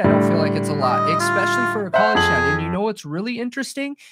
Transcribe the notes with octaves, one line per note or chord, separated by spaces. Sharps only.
A2 D3 G3
D#5
F4
C5 E5 F#5
F2 G#4 F#7